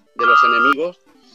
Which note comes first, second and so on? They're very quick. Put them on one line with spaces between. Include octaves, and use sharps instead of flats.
D6 F6 D#6